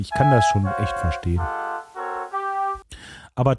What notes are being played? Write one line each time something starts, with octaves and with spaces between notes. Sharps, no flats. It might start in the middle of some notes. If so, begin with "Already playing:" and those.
E5 G#5
F#4 C5 C#5 F5
G#3 F4 G4 A4 F#5
C4 F#4 A4 A#4 C#5
G4